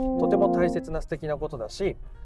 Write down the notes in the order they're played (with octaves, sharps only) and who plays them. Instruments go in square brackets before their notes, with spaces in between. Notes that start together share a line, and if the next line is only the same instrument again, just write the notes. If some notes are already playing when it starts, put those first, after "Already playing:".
Already playing: [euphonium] C4
[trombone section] F3 A#3 F4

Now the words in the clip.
とても大切な素敵なことだし、